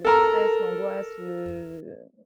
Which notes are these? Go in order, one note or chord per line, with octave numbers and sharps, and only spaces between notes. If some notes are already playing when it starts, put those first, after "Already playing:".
A4 A#4 A#5